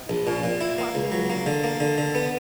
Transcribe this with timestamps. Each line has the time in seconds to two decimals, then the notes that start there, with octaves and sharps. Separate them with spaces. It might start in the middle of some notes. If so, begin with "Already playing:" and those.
0.09 A#1
0.27 A#2
0.43 A#2
0.61 E4
0.78 A#3
0.95 C#2
1.12 F#3
1.30 A#3
1.46 D3
1.64 A#3
1.80 D3
1.98 D3
2.15 B3